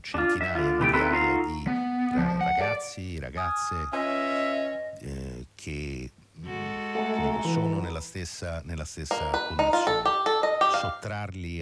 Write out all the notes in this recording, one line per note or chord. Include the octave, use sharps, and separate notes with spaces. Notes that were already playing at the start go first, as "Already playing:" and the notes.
D4 F4
E5
D3 F4
B2 E3 A3 G4 G5
C4 D#4 E4 A4 B4
D#4 F4 F#4 A4 F5
B3
F3
F#5
D5
G#5 D#6 F6
C#4 F4 B4 D#5 E5 G#5
G#3 F#4 A4
A3 F#5 G#5 A#5
E3 B4
A#3
B4
D#4
F4
A4
G4
A4
D#5
G4
F5